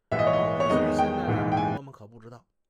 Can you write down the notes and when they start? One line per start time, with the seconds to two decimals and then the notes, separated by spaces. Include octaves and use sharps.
0.12 A#1 G#2 E3 E5
0.19 D#5
0.27 C#5
0.33 D#5
0.60 C#5
0.70 E2 D#3 G#3 B3 D#4 D#5
0.99 G5
1.28 A#1 G#2 E3 G#3 D#4
1.52 G5
1.57 G#5